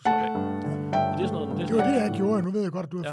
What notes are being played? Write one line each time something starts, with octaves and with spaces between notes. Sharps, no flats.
A3 F#5 A5
G2
D3
G2 E5 G5
A3
G2
G3 D5 F#5
A2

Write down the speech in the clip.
at slappe af. Ja. Og det er sådan noget... Det, det var det, jeg gjorde. Nu ved jeg godt, at du har, ja.